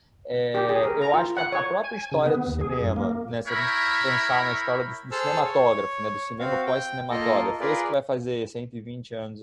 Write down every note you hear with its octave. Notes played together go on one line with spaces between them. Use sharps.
G4
G#4
A#4
A#5
F4
F#5
C#5
G#5
C#3
B3
D#2
G#4
F#2
A#3
E4 A#4 C#5 E5 G5 B5
G#4 A4 C5 A5 E6 F6
C#5
C4 F#4 F5
G5
A#3 F4 A4 A#4 D#5
F4 G#4 A#4 B4 D5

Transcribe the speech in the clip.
É, eu acho que a, a, própria história do cinema, né, se a gente pensar na história do, do cinematógrafo, né, do cinema pós-cinematógrafo, esse que vai fazer 120 anos